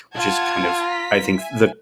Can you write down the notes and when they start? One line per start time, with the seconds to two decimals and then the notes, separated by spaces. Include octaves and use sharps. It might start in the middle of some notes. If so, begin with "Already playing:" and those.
0.15 F4 F#5 A5 G#6
0.88 A#5 B6
1.36 E5 G#5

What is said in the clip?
which is kind of I think the